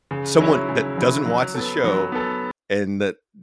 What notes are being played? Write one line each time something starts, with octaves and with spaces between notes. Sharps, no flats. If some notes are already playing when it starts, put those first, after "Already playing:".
C#3
F#3 C#4 E4
C#3
F#3 C#4 E4
F#3
B3 A4
F#3
B3 A4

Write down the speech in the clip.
someone that doesn't watch the show and that